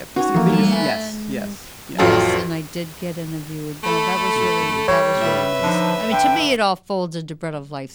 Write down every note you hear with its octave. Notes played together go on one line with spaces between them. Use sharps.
C#4 D#4 F#4
E3 F3 A#3 A4
G3 D#4
B4 G#5
A1 F2 F#3 F4 A4
A3 A4 B5
G3 C#5
B4 E5
D3 F3 D#4
D3 G5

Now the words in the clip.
get this. Leadership- yes, in- yes, yeah. yes. And I did get interviewed. No, that was My really goodness. that was Now really have nice. I mean, to it me, it all folds into Bread of Life.